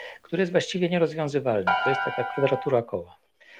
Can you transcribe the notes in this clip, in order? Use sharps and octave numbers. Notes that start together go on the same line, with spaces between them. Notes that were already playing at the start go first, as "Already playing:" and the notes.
F#5 G5 B5 F6 F#6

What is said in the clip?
który jest właściwie nierozwiązywalny. To jest taka kwadratura koła.